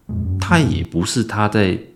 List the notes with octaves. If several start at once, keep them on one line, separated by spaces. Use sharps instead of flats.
F2 A#2 G#3
F#2
G2 D#3 F#3 A3
F2 B2